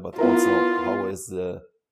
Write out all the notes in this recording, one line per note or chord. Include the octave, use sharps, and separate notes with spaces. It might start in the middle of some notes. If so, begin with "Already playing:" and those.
B3 E4 F4 A#4